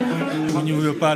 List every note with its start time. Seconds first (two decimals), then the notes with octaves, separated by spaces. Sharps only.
0.01 B3
0.11 E3
0.21 C#4
0.31 D#3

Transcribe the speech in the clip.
Pas